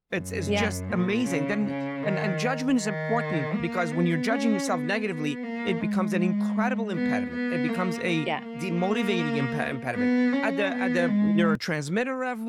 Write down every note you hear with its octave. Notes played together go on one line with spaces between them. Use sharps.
F#2
A#2
C#3
C#3
D#3
D#3
A#3
B3
C#4
B3
B3
A#3
G#3
B3
B3
A#3
A#3
A#3
B3
C#4
B3
G#3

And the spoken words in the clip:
It's, it's yeah. just amazing. Then, and, and judgment is important because when you're judging yourself negatively, it becomes an incredible impediment. It becomes a yeah. demotivating imp- impediment at the, at the neurotransmitter